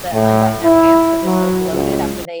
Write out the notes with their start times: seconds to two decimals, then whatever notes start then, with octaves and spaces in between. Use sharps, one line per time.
0.12 A2
0.63 E4
1.23 F#3
1.70 C#2